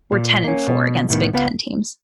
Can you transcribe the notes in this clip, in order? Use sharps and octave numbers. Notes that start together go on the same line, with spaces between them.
A#2
A#3 C#4
B2
C2 A2 D#3 B3
C#2 B3 B4 F5 F#5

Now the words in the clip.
We're 10 and four against Big Ten teams.